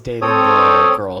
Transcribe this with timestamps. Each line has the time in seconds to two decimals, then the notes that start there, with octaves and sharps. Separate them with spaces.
0.22 C4 A4 C#5 D#6